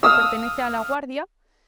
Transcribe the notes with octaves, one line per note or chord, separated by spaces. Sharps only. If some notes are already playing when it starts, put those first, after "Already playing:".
F5 D#6 E6